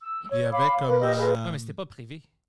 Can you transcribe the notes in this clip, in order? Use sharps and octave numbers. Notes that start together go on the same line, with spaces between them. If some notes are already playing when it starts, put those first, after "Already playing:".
E6
C#5
F5 B5 D6
A#4 B4
G4 D#5 E6
F4 G#4 A4 B4